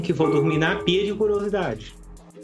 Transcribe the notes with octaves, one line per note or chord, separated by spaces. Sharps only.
D#4 E4 G#4 G5 D6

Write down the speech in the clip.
que vou dormir na pia de curiosidade.